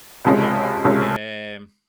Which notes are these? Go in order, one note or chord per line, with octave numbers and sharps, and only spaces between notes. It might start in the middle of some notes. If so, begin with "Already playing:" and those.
C#2 C3 F3 G#3 C#4
C#2 C3 F3 G#3 C#4